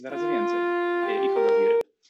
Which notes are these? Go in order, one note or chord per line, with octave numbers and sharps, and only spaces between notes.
F4
G4
A#4